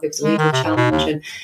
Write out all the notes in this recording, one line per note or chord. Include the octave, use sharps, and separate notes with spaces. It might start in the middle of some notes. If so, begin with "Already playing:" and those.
G#3
D#3
C3
G#2
B2
D#2